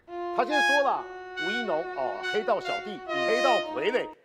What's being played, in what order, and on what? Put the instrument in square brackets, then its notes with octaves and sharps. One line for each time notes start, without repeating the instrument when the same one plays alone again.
[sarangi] F4
[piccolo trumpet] G#5
[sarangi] F#4
[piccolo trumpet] F#5
F#5
F5
[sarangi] F4 [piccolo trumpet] D#5
[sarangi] F4
D#4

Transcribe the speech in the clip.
他先说了吴一农哦，黑道小弟，黑道傀儡，